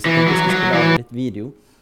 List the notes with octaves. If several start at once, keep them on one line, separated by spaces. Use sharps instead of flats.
E3
F#3
F#3
E3